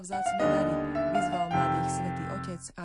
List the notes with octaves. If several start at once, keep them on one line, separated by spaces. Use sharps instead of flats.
F#5
F5
D#2 D3 G3 B3 D#5
E5
F5
F5
F2 C3 D#3 G5